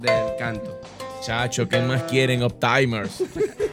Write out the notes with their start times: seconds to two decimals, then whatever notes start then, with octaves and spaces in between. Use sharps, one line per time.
0.07 C5 E5
1.00 C4
1.73 E3 C5